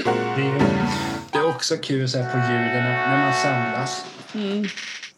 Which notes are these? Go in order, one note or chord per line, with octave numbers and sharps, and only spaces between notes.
A#2 G#3 C4 F#4 A#4 F#5
E2 G2 C#3 G3 A3 C#4
G5 A#5 B5 D#6 G6
A3 C#4 F#4